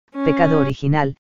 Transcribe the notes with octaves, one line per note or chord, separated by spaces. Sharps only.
C#4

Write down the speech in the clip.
pecado original,